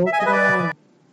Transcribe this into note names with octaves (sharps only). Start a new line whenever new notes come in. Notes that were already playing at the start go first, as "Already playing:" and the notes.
E5
G#5
D#5
B4
D5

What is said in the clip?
otro?